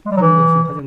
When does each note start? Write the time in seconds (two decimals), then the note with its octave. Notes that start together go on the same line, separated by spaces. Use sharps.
0.05 G#3
0.11 G3
0.16 F#3
0.22 E3